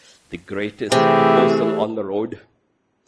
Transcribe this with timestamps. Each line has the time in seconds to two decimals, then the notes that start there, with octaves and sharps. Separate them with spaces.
0.92 C3 E3 A3 G4 G#4